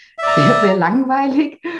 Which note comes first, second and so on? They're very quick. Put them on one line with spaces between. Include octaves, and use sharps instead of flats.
E5 D5 A#5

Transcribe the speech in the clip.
sehr, sehr langweilig.